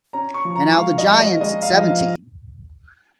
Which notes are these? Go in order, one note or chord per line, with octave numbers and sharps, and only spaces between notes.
C#4 A#5
C#6
F3
A#5
G#3 F5
D#5
G#3
D#5
G#3 D#5
F5
F3 D#5
F5